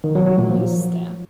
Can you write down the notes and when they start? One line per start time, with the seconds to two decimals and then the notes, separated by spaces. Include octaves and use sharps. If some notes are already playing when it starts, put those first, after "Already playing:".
0.04 D#3
0.15 F#3
0.27 F#3
0.38 A#2
0.49 F3